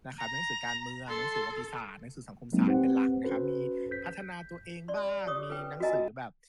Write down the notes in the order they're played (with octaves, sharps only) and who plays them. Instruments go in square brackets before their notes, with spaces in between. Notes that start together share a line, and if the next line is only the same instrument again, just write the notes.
[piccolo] A#5
[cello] A4 [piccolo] C6
[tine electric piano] F3 F#3 G#3 A#3 C4 D#4
C4 G4 B4 C5 F#5
C#4 F#4 A4 B4 C5
G6 B6
[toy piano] D5 C6
G4 C#5 D6 D#6
A4 B4 G5
F#4 A4 A#4 D#5 G#5 A#5